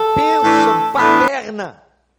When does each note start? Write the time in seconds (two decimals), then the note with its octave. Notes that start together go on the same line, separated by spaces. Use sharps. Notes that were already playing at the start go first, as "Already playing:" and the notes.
Already playing: A4
0.44 A2 E3 A3 D4
0.98 A2 E3 A3 B3 D4 B4